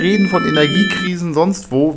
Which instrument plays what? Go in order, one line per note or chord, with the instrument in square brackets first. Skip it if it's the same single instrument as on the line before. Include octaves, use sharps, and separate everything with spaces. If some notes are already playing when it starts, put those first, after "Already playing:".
Already playing: [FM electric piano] A3 A#3 C4 D4 [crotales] A6
[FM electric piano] A#3 [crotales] D7
[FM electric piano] D4 [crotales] E6
[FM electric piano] F3 [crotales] G7
[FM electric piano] G3
[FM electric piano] F3 [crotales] A6